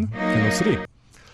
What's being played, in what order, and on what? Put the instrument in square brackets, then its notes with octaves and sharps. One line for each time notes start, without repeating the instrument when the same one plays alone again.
[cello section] F#3 A#3 D#4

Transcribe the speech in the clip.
Mm-hmm. כנוצרי.